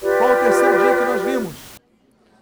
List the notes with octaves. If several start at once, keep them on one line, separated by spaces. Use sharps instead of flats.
F4 G4 B4 D5